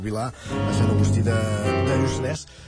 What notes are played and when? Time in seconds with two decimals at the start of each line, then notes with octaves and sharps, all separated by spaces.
0.47 G1 G#2 C#3 C#4
1.30 F#4
1.61 F#2 E3 C4 G4
1.89 D#3